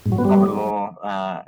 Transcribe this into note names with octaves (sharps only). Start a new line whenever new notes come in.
G#2
F#3
B3
G3